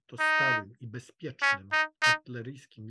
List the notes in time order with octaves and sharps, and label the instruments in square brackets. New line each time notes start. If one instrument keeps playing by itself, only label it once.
[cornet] D#4
C#4
D#4
D#4